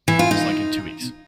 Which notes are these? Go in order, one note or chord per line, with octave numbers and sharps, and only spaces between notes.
E3
F4
D#4